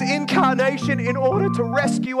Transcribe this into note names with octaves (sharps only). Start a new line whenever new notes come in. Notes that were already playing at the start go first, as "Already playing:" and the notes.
Already playing: D#3 G3 C4 G5 A5
D#3 G3 C4
A#2 F3 A#3 D6
C6
A#2 F3 A#3 D6
D6
G5
D#3 G3 A#3 D4 F5